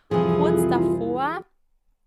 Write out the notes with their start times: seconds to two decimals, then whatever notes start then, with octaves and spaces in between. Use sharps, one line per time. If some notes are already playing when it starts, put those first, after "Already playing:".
0.11 C2 F2 E3 F3 G#4
0.62 G#4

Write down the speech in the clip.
kurz davor,